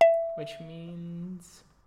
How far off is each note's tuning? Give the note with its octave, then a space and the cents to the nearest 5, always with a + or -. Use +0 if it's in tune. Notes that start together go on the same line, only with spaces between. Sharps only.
E5 +15